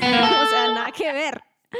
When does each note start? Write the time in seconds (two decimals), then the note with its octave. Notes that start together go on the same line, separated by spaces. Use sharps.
0.02 B3
0.13 A#3
0.23 A4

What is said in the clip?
o sea, nada que ver